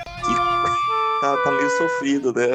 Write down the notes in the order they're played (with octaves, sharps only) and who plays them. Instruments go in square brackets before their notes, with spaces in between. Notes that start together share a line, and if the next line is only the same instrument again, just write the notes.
[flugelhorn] F4 [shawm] D6
[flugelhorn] A4
B4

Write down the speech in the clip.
que tá, tá meio sofrido, né?